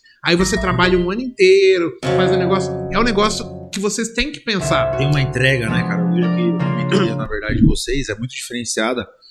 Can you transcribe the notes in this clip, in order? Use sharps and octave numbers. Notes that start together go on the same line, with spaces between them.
G#1 F#3 A#6
A1 E5
B2
D1 G4 D#5 G7
F2 C#3 F#3
G1 C2 E5
F#4
F3 G#3 B3 D4
A#4 D5
C#3 A#3 D4 F4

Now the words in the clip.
Aí você trabalha um ano inteiro, faz um negócio. É um negócio que vocês têm que pensar. Tem uma entrega, né, cara? Eu vejo que a mentoria, na verdade, de vocês é muito diferenciada.